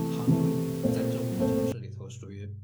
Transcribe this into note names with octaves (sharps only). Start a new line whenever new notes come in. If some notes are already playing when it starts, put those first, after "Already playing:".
Already playing: C3 E3 A3
C3 E3 A3
A#2 A3 C4
A#2 A3 C4